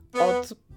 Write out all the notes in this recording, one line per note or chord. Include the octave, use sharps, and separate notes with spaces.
B3